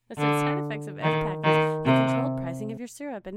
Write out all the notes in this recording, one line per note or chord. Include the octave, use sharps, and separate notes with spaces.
D3
D#3
D#3
C3